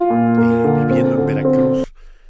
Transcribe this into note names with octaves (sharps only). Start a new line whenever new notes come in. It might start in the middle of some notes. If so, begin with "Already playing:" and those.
Already playing: F4
A#2
A#3
D3
C4
D3
C4